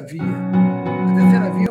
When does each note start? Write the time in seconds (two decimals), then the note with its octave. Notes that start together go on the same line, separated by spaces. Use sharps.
0.19 B2 F#3 C#4 F#4
0.53 A#2 F#3 B3 F#4
0.85 A#2 F#3 B3 F#4
1.19 A#2 F#3 B3 F#4